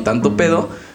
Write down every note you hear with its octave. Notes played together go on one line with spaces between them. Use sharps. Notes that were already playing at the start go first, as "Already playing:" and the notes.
G#2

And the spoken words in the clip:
tanto pedo,